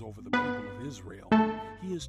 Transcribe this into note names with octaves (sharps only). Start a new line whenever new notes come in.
B3 B4
A3 A4